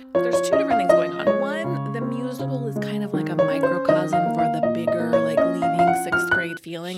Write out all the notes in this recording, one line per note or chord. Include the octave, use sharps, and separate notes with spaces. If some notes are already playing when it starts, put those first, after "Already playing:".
Already playing: C4
F3 C#5
C#5
C#4 D#5
F5
F3 D#5
G#3 C#5
C#3
C4
C#3
G#3
D#3
C#5
C#4
C5
D#3 D#5
F5
A#3
F5
A#2 D#5
D#5
A#3
C#5
C#4 D#5
F5
F3 F5
F#5
F3 F6
F#6